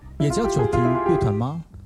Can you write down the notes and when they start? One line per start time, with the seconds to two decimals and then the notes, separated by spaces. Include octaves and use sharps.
0.20 E4
0.30 F4
0.44 G4
0.59 G#4
0.73 F4
0.85 E4
0.95 F4
1.06 G4